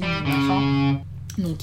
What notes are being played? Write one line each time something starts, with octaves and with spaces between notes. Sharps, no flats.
G3
C#3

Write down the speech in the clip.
ni machin donc